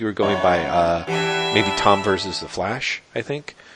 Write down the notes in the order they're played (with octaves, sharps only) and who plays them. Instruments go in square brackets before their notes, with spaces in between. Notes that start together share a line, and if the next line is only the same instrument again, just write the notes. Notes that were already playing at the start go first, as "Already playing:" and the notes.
[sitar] F#2 [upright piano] C#5 F#5
[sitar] E3 [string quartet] D4 E5 [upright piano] G4 F#5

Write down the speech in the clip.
you were going by, uh, maybe Tom versus the Flash, I think.